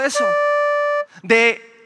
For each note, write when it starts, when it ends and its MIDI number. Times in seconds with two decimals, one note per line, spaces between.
0.15 1.01 74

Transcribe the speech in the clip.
eso. de